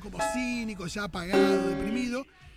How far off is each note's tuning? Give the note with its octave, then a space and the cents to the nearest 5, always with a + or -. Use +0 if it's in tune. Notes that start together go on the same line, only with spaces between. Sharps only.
E5 -10 G#5 +35
G3 +0 C#4 -5 G4 -30